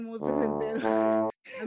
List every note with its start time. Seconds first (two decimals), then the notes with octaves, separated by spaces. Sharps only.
0.21 D2
0.84 A2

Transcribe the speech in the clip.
mood sesentero. A